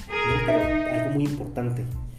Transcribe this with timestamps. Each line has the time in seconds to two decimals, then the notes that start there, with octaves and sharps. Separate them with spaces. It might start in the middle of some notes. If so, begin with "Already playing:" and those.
0.10 G#4 A#4
0.48 D#4 E5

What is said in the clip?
No, pero algo muy importante.